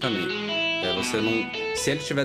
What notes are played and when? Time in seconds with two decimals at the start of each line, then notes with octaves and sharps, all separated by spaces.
0.03 F#3
0.30 G#3
0.49 E4
0.83 G4
0.97 B2
1.19 B3
1.55 A4
1.78 B4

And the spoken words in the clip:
também. É, você não. Se ele estiver